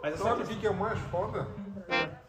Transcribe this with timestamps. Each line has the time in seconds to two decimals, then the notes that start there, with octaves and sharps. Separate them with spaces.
0.51 G1 C2 F#2
1.57 G3 G#3
1.92 D2 G#3 A#3 C4 D4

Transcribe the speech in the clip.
Mas Sabe o que que é mais foda? É.